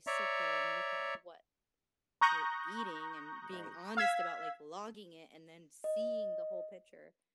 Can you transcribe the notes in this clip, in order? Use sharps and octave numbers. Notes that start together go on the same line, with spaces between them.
C#5 D5 E5 A#5 C#6
A#5 C#6 D#6 F#6 G6 A#6
F5 E6 G#6 B6
D#5